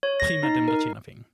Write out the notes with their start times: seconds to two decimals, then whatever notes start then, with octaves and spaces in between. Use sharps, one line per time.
0.03 C#5
0.20 A#6
0.43 D#4
0.68 A#4